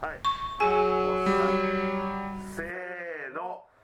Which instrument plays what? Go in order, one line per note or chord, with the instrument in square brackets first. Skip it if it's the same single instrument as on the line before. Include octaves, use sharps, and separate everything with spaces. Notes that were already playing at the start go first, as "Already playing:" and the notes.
[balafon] C#6
[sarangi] F#3 [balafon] G#4 G#5
[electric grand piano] G3